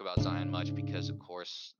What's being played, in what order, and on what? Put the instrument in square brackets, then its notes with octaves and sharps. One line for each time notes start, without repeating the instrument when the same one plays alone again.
[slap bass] G#2 C#3 D4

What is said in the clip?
about Zion much because, of course,